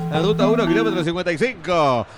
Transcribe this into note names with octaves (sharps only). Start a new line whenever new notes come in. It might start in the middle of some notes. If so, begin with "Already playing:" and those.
Already playing: E3
E3
B3
E4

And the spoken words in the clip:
En ruta 1, kilómetro 55.